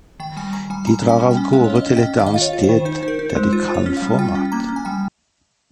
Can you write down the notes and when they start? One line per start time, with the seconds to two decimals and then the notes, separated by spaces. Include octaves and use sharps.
0.20 D#3 G5
0.37 G3 G#5
0.53 D#3 A#5
0.70 G3 G#5
0.86 G3 A#5
1.04 C#4
1.09 G#5
1.20 G3
1.31 G5
1.37 C#4
1.53 G#3 F5
1.64 C#5
1.70 C#4
1.75 D#5
1.87 C#4
1.97 G5
2.03 C#4
2.20 D#3 F5
2.26 D#5
2.34 F4 F5
2.42 C#5
2.53 F4
2.64 C5
2.69 D#3
2.85 D#4 C5
3.03 D#4
3.08 A#4
3.19 D#4
3.30 C5
3.35 G#3
3.53 F4 C5
3.69 F4
3.74 C#5
3.86 C#4
3.97 F5
4.02 G3
4.19 F4 G5
4.35 C#4
4.52 A#3 A#5
4.69 C#4
4.76 G#5
4.85 G3 G5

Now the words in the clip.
De drar av gårde til et annet sted der de kan få mat.